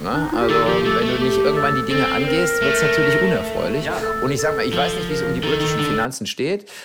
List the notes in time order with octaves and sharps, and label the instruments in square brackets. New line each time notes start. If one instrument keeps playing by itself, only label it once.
[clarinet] D4
D#4
F4
G4
[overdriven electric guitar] D#3 [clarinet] A4
[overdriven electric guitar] F3 [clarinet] G4
[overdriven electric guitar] A3 [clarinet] A4
[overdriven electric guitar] A3
[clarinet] G4
A4
[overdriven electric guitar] C4 [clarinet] A4
[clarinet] A#4
[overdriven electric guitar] A3
[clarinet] A4
A4
[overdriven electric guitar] F3 [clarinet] A4
[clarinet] A#4
[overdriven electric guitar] D#3 [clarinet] A4
[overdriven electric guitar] D#3
D3